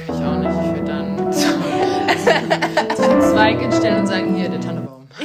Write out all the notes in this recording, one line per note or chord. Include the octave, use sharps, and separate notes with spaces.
E2
F#3
E3 E4 E5
A2
G3
G3
F#3 F#4 F#5
E4 E5
D3 D4 D5
E4 E5
E3 C4 C5
D4 D5
A2 F#4 F#5
G4 G5
G2
E3
E3
E3
A3
A3
G3 C4 C5
D4 D5
F#2
E4 E5
B2
B2
A2 E4 E5
G3
A3
F#3
B2
B2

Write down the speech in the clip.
Nee, mich auch nicht. Ich würde dann so, so, so einen Zweig hinstellen und sagen, hier, der Tannebaum.